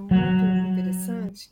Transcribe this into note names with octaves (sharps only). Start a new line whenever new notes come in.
F#3